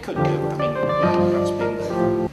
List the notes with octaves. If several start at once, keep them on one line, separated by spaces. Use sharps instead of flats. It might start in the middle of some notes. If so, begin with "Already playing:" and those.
F2 D3 F3 G4
D5
C5
D5
G2 F3 D#5
D5
A#4
A2 F3 G4